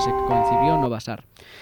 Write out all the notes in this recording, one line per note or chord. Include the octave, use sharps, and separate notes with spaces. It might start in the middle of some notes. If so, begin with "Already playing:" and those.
Already playing: C4 G4 G5 C6
F5 A#5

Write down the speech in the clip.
se concibió Novasar,